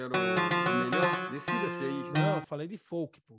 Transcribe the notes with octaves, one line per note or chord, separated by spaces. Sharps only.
F#3
F3
F3
F#3
F#3
F3
F#3
F3
D#3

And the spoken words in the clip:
era o, o melhor? Decida-se aí. Não, eu falei de folk, pô.